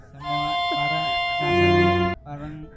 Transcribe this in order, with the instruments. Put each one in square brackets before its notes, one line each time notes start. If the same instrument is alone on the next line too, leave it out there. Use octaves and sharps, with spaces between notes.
[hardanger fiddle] F5 C6
[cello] F#2 F4